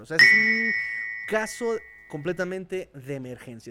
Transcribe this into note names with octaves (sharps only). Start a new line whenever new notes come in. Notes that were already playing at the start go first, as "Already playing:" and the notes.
A#6 B6 C#7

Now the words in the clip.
O sea, es un, caso completamente de emergencia.